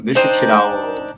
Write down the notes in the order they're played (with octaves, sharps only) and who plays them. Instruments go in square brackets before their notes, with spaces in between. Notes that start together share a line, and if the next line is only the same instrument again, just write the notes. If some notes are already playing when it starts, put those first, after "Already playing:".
[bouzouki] D4 D#4 C5 G5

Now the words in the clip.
Deixa eu tirar o.